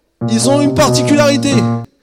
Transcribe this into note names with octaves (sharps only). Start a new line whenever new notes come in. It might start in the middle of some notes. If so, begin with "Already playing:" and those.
A#2
B2
C3
B2
A#2
A#2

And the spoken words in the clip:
ils ont une particularité.